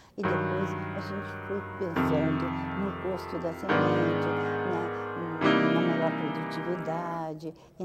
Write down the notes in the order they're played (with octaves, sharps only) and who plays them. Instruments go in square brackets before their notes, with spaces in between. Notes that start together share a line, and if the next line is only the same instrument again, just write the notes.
[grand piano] G2 D#3 F#3
F2 C3 D#3
G#2 D#3 G#3 B3 D4
C3 E3 G3 A#3 D#4